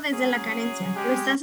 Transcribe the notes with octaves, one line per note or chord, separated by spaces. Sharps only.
F#3 C#4 G#4
G#3 G4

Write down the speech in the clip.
desde la carencia, lo estás